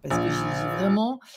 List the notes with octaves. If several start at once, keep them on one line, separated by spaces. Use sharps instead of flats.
A#1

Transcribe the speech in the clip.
Parce que j'ai vraiment